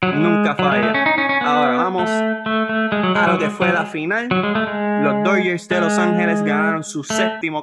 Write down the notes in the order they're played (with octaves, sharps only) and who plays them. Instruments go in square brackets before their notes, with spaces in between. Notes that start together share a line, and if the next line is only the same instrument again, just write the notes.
[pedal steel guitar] F#3
G#3
F#3
G#3
A3
C#4
D#4
C#4
C#4
B3
A3
A3
A3
G#3
F#3
G#3
F#3
G#3
F#3
G#3
F#3
G#3
A3
G#3
G#3
A3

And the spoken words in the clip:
nunca falla. Ahora vamos a lo que fue la final los Dodgers de Los Ángeles ganaron su séptimo